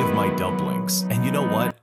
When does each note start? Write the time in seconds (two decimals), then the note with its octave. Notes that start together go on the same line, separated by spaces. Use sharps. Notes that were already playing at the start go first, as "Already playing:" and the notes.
Already playing: D#3 F#3 G#3 B3 E4 B4
1.03 E3 B3 D#4